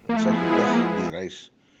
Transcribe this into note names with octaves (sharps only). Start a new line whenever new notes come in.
A#3
F3 G#3 A3 B3 E4 G#4
B3
A#3